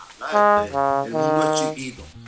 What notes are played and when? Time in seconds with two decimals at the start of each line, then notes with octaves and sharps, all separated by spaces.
0.33 G#3
0.73 C#3
1.13 D#3